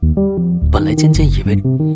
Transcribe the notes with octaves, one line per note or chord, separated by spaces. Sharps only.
D#2
G3
F2
D1
D#3
D#3
F#1
G2
C3
D#3